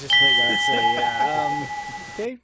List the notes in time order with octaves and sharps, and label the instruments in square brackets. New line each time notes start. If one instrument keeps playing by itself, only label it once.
[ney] G#5 [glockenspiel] B6 G7